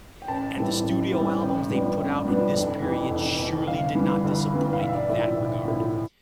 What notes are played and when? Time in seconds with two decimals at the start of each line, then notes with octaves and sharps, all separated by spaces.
0.22 G5
0.28 A1 A5
0.56 A2 E3 G3 C4
0.84 A1
1.12 A2 E3 G3 C4
1.41 A1 G5
1.69 G2 F3 B3 D4
1.98 A1
2.25 G2 F3 B3 D4
2.54 F1
2.82 F2 E3
3.10 F1
3.39 F2 E3
3.67 G1 F5
3.95 G2 E3
4.24 G1
4.52 G2 E3
4.73 F5
4.80 B1 E5
4.95 D5
5.09 A2 F3 E5
5.24 E5
5.38 B1
5.65 A2 F3